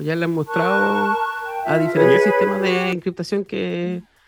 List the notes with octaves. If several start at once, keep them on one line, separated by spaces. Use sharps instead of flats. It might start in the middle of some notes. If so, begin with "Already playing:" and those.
A#4 A5 C#6 F#6
G5
F4 E5
G#4 B4 C#5 G#6
F#4 G4